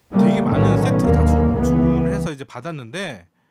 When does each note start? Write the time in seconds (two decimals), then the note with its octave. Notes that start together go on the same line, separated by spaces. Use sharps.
0.13 C#3 G3 A3 A#3
0.49 B1 A2 D3 D#3 B3 C#4
1.00 D#2 D3 A#3
1.54 C#2 E3 B3